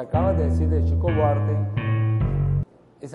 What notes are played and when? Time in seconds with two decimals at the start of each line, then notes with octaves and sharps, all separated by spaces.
0.14 E2 B3
1.07 G#2
1.77 A2
2.20 F#1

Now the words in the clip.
acabas de decir de Chico Buarte, es